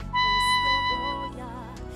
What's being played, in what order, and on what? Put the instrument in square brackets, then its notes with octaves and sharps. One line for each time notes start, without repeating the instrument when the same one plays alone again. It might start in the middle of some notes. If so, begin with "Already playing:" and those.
[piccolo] B5